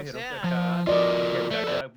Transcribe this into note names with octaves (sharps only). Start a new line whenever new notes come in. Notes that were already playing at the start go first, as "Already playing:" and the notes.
F3
F3 F4 F#4 A#4 D5 D#5
A3
A4 B4 D5